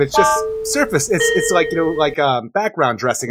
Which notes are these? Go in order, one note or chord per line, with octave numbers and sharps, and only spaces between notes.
D#5 A5 D6 G6
A4
A4 A#4 A#6 G7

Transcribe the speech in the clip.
It's just surface. It's it's like you know like um, background dressing.